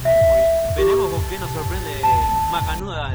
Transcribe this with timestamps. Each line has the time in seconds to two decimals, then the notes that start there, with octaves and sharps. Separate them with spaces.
0.05 E5
0.78 G4
2.03 A5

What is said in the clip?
Bueno, muy bien. Veremos con qué nos sorprende Macanuda